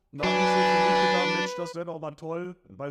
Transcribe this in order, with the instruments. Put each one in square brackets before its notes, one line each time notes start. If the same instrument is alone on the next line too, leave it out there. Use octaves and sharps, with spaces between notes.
[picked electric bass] F#3 [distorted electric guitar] D4 [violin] B4 [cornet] G#5